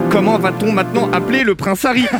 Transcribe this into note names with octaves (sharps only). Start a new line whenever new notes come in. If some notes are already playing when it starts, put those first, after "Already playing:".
Already playing: B2 E3 F3 G3 A3 B3 D4 F4
B2 A3 D4 F4
B2 G3 A3 D4 F4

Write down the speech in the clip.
Comment va-t-on maintenant appeler le prince Harry?